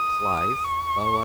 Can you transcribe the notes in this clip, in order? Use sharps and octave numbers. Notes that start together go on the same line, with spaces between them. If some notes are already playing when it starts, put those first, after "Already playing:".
Already playing: D#6
C#6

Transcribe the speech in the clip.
Clive bahwa